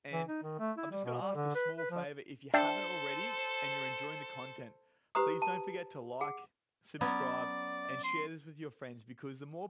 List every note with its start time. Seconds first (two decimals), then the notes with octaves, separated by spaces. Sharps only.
0.13 E3
0.28 D#4
0.43 D#3
0.59 A3
0.78 E4
0.91 G3
1.05 B2
1.21 G3
1.35 D3
1.55 B4
1.77 B4
1.91 F3
2.54 D4 A4 C5 E5 G5
5.15 G4 B4 C5 A#5 D#6
5.42 A5
6.21 G#4 F#5
7.01 F#3 B3 C#4 D5
8.04 C6